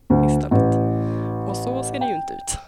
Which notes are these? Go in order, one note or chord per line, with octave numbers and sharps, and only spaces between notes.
D2
A1
G5